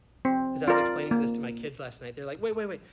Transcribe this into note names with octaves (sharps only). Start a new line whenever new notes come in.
C4
F4 A#4 D5
A#3